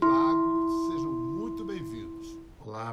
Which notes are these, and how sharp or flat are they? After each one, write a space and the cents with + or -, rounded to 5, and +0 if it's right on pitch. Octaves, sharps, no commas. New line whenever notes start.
E4 +0 C6 +0